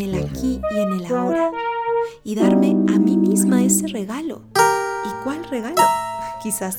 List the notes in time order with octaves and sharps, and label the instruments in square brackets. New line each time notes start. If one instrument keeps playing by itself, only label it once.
[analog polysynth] D2
C2
D#5
B3
E4
A#4
[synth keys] G3 B3 D#4 E4 F#4
[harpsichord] G4 A#4
E5 A#5